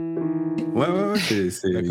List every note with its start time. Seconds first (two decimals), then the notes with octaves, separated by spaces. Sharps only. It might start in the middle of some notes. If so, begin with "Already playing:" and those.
Already playing: E3
0.17 E3
0.21 D#3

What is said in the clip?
Ouais, ouais, ouais, c'est,